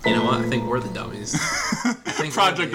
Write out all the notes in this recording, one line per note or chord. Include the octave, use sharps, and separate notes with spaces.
A#2 F3 A3 B4 A#5 B6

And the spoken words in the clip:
You know what? I think we're the dummies. I think we're Project.